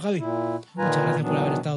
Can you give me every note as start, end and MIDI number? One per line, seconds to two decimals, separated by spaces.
0.20 0.56 46
0.20 0.56 64
0.78 1.16 46
0.78 1.16 51
0.78 1.16 65
0.78 1.16 71
0.78 1.16 80
0.78 1.16 82
1.22 1.59 51
1.22 1.59 52
1.22 1.59 54
1.22 1.59 59
1.22 1.59 62